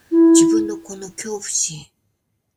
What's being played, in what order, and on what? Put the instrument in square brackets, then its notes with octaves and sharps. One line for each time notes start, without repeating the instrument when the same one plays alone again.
[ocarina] E4